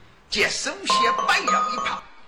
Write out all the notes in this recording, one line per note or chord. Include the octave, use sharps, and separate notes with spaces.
C6
C#6
D#6
C#6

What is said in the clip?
接手写白药一泡，